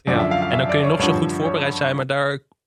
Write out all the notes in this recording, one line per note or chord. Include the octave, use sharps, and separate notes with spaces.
F#2 D3 F3 D5
E5
F5
F5
E5
D5
C#5
G2 D3 F3 C#5
C#5